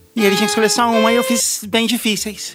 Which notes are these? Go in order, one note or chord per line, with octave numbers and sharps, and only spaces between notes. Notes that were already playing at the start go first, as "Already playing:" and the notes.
G#4
C5